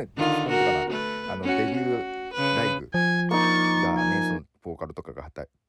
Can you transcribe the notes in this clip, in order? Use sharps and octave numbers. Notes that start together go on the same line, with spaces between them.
D3 D#3 F4
F#4 A#4
A3 B4
C#4 F#4
F#4
C#3 B4
F3 G#5
A#3 D#4 C#6 A6
G#5